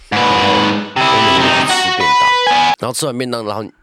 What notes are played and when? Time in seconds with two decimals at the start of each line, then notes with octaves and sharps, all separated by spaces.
0.12 G#2 B4
0.96 C3 E4
1.37 C3 D#4
1.70 F#4 F#5
2.00 B4
2.47 B3 G#5